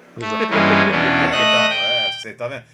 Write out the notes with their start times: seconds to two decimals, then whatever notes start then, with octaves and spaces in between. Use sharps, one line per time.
0.21 A3
0.50 G2 E3 G#3 A#3 C#4
0.91 E2 B2 C#4 D4
1.32 A3 D#5 F#6 A#6
1.70 G5